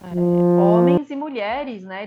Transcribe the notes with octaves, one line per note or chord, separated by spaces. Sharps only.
F3